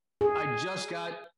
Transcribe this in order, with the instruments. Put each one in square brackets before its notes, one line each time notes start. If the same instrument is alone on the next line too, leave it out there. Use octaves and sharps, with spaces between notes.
[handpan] G#4